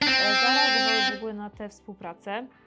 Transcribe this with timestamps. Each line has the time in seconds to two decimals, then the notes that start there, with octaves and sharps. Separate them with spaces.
0.02 D4
0.07 C4